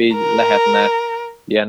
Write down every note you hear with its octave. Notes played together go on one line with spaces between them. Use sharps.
A#4